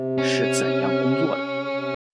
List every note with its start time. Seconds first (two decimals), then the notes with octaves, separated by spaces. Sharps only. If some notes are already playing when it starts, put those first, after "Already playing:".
Already playing: C3
0.18 C#4
1.46 C3
1.57 C#3
1.69 C3